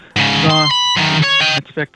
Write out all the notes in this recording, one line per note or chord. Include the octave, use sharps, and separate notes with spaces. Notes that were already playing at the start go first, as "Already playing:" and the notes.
G#2 C#3
C6
B5
F#2 D#3
C#5
D#5 G5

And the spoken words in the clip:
Luna, wo jetzt das Netzwerk